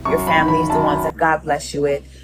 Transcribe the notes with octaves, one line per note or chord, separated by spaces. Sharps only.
F#2 C#6
B5
D#3
B5
F#2 A5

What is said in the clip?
Your family is the ones that God bless you with.